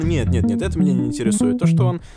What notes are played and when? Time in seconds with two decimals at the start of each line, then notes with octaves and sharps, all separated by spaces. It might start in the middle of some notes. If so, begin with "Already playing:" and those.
0.03 F#1
0.27 F2
0.44 A#3
0.63 D#1
0.79 F#3
0.99 D4
1.26 G#3
1.40 B3
1.63 E3
1.78 B2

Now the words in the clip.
нет, нет, нет, это меня не интересует. То, что он